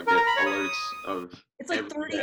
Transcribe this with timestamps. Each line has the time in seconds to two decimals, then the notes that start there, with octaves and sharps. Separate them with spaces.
0.07 A#4
0.17 A#5
0.27 B5
0.37 C#5
0.47 D#6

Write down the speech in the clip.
I get alerts of it's like every 30 day.